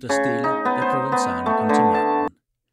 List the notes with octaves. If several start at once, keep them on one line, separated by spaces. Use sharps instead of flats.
C#3
D#4
B3
C5
B3
A3
D3
A5